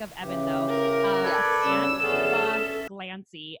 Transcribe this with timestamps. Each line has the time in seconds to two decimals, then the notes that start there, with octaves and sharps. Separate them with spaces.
0.22 C#3 E3 G4
0.68 A#4
1.24 A4 B4 D5 G#6
1.63 C#3 G3 C#4 E6 E7
2.03 F#2 D3 E3 B3 C#4 G#4 A4
2.46 C#4 E5